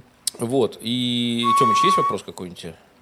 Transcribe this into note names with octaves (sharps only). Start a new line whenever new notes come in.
C#6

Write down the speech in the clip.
Вот. И, Тёмыч, есть вопрос какой-нибудь?